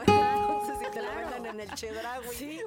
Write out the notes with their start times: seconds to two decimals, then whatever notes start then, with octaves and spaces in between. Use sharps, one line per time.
0.08 G#4